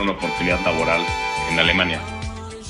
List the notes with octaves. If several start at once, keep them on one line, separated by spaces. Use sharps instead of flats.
A4 B4 G5 A5